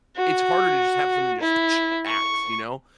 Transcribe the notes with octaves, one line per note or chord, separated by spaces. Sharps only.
F#4
E4
C#6